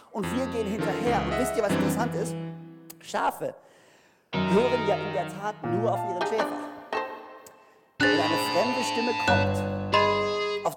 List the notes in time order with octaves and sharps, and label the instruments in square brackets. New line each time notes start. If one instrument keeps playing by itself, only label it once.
[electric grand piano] F2
D#3 F3 C#4 F4 A4 A#4
C#2 E3
G#4 D#5 E5 F#5
F#2 E3 F#3 G3 C4 D4
E3
[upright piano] F#2 [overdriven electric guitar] D#3 D#4 [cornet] A#4
[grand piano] A#2
F5 A5
[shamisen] G3 D#4 G#4
F3 D4 D5
[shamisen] D#3 A4 C5 [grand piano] A#6 E7
[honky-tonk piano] D4 G#4 C5 [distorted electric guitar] A5 B5 [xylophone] F#6 A6
[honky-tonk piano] G1 [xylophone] C#5 F#6 E7
[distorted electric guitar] G#4 [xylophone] D#5 B5 C6